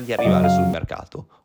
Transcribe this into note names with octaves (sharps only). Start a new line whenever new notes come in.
D5
F#2 C#3 F#3 D#5
F5